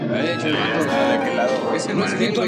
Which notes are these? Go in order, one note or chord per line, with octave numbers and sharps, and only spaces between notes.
G#5 E6
G#1 G2 D#3 D5 G5
C#4 D#4 A#4 F#5
C4 G5 A#5
A3 A#3 F#4 D#5